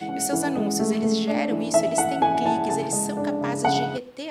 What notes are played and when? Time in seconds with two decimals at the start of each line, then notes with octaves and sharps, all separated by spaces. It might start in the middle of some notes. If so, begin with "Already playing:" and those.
Already playing: E3 G#3 F#5
0.08 C#4
0.33 E3
0.56 G#3
0.79 A3
1.03 A3
1.27 D4
1.51 E3
1.74 E3 E5
1.98 E3 F#5
2.22 E3 G#5
2.45 E3 A5
2.69 C#3 A5
2.93 G#3
3.17 D4
3.41 C#3
3.64 C#3 F#5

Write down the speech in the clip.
E os seus anúncios, eles geram isso, eles têm cliques, eles são capazes de reter